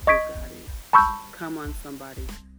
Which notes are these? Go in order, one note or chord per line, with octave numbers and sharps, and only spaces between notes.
D#5 C#6 G#6 B6 D7
A5 B5 C#6 E6 G6